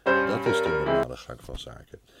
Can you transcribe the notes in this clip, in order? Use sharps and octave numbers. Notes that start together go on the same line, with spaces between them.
G2 G3 C#4 C5
A#4
A#4
E3 G#3 C4 E4